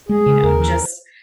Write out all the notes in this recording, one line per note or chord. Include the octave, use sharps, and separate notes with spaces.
G#3 G#4
C#3
D#2 A#4
E3